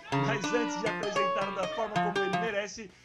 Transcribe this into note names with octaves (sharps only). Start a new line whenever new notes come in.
C#3
D4
F3
D#5
C#5
G3
D#5
F3
G4
F3